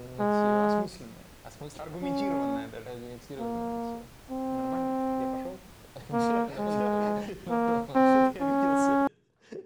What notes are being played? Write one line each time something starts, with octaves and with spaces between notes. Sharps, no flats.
G#3
C#4
A#3
C4
A#3
G#3
A#3
C4
C#4